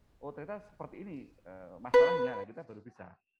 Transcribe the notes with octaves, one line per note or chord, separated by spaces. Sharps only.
B4